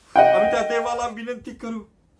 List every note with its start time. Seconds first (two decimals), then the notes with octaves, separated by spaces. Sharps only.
0.16 D#5 F#5 G5